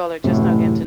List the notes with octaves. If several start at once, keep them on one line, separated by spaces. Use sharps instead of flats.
A1 F#2 A2 C3